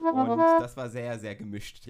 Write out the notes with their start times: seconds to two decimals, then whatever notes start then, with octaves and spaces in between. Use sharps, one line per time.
0.02 E4
0.13 C4
0.25 A#3
0.36 E4